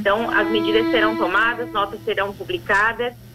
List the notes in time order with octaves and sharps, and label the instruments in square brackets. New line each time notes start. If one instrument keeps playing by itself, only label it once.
[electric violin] E4